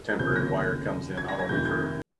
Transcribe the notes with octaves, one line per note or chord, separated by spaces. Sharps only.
F1 D#2 C#3 F3 C4 G6
A#6
G#6
A#6
G#6
F1 F2 C3 D#3 G6
G6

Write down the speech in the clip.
temporary wire comes in, not only for